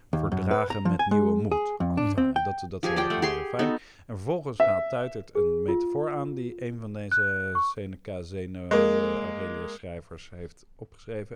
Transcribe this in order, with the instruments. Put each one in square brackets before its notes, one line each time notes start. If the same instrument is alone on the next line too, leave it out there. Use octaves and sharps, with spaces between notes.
[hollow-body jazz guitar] D#2
F#2
B4
A#5
F3
G#5
G#3
G#4
F2
D4
C4
G5
[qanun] F3 G4 G#4 G#5
F4 C5 D5 G5
A3 F#5
G4 G#4 C6 C#6
B3 D#4 F#4 A4
[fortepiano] E5
[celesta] G#4
F4
F#6
C#6
[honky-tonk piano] G#3 A#3